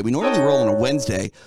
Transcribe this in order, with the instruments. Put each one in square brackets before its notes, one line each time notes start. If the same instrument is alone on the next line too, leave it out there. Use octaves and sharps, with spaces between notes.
[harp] D#4 F#4 A4 C#5 D#5 G5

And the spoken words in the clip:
We normally roll on a Wednesday.